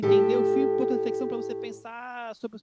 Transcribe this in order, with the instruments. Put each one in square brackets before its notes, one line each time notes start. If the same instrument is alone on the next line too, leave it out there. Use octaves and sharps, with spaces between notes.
[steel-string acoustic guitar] A2 G4 A4